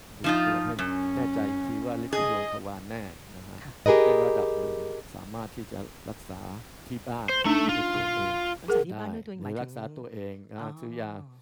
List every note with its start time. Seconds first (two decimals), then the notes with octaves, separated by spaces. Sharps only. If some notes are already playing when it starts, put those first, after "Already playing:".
0.24 F3 D#4 F4
0.79 F#2 C#4
2.13 G#4 D#5
3.86 G4 G#4 A#4 B4 D#5
7.29 C5
7.45 A3 D4 D#4 E5
7.69 F4
8.68 G#4 A#4 F#5